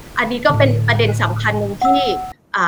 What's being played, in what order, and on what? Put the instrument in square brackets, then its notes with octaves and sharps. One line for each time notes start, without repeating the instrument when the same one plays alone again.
[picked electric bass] A2 D3
[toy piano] F#5 E6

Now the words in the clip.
อันนี้ก็เป็นประเด็นสำคัญหนึ่งที่